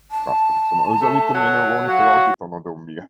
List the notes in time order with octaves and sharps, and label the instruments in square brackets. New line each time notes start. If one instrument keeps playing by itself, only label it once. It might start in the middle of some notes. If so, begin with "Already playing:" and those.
[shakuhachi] A5
[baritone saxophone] A3
F#3
[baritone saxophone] F#3 [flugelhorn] F#4 [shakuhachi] F5